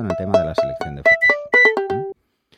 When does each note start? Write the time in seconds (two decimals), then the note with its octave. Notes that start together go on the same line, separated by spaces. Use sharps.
0.10 E5
0.34 E5
0.58 E5
0.81 F#5
1.06 E5 B6
1.22 B6
1.29 D5
1.53 B4 B6
1.65 A4
1.77 G4
1.90 G4